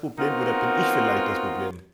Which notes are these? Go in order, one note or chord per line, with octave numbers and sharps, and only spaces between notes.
B3 C4 D#4 F4 F#4 A#4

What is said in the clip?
Problem oder bin ich vielleicht das Problem?